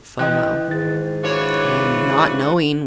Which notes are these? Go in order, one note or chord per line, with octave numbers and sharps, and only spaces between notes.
E3 D#5 G5 F#6
G#2 D#3 A6
E3 D4 F4 F#4 C#5